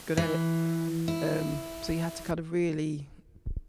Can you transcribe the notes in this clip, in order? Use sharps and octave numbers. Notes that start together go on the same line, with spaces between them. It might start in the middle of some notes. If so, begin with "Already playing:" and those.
E3
E4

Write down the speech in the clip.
a good edit. Um, so you had to kind of really,